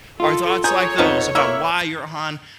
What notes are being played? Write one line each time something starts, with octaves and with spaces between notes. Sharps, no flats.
F4 A4
G#4 A4 C#5 A#5 G6
F2 F3 B3 D#4
A#3 E4 C#6 E6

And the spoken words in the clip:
are thoughts like those about why you're on